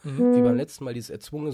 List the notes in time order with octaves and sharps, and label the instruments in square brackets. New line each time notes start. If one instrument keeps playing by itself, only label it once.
[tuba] B3